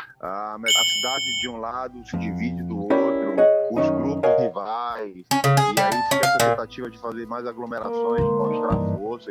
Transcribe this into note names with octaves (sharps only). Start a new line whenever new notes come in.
C#7 F#7 G7
F2
C#4 E4 G4 A#4 C#5 D5
G#4 C#5 D#5 F#5
F#2 D#3 C#4 D#4
A#4 C#5 D#5 F5 F#5 G#5
C#4
C#3
G#4
G3
A5
C#4
F5
A#2
A#3
D3 G#3 C5
D4 D#4
G2 E3